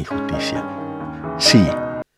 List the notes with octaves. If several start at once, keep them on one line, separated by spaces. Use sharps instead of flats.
G#2 C#4
D#3 D#4
G2 C#4
D#3
D#2
C#3 E3
C#2 D#4
B2 D#4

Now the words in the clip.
injusticia. Sí,